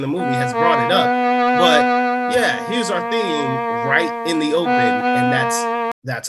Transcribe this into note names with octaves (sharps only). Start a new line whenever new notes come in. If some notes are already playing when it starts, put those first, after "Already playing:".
B3
A#3
B3
A#3
B3
B3
A#3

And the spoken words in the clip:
the movie has brought it up. But yeah, here's our theme right in the open, and that's that's